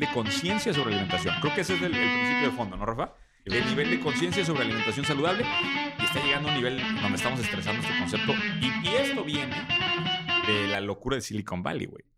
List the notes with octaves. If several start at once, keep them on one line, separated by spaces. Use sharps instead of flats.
D4
C#4
D4
F#4
F#4
F#4
F4
D4
C#4
B3
G#3
A3
B3
B3
C#4
C#4
G#4
A4
A4
G#4
D4
F4
C#4
D4
F4
D4
F4
F#4
G#3
A3
C#4
B3
A3
G#3
A3
A3
B3
A3
A3
G#3
A3
D4
C#4
D4
D4
F4
F#4
F4
F#4
F4
F4
D4